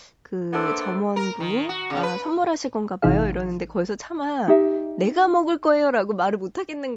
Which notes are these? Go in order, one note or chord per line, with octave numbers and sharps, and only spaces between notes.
A#3 B3 D4 A4 C5 E5
A#4
D#3
F#4
C#3
B4
A1 C3 E3 D#4 G#4 F5
D#4 G4 E5